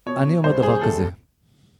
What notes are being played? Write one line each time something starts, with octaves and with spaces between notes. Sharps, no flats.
B2 C#5
B2
C2 C5
C2 G#4
D#2 A4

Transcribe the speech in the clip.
אני אומר דבר כזה.